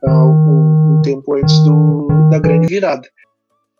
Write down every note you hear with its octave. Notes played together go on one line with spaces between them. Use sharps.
D#3
D#3
D#3
E3